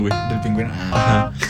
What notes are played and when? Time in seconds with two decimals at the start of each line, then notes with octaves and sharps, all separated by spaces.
0.11 G2 D#3 F4
0.92 A#1 G#2 D#3 C4 D#4